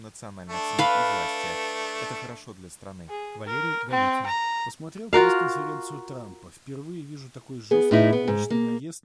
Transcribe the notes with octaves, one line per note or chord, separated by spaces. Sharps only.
A3 D4
B4 F5
G#4
A#4
C4
A#5
F4 F#4 A#4 F5
B3 G#4
A2 D#4 E4
B3
G#2
A#3